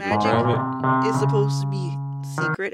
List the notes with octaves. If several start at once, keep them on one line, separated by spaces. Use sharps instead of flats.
G#2
A#2
A#2
C3
C3
C#3
D#3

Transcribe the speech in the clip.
Magic? it private. it's supposed to be secret